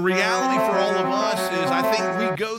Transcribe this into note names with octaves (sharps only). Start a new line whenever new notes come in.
F#3
F#3
C4
A3
F#3
F#3
C4
A3
F#3
F#3
C4
A3
F#3
F#3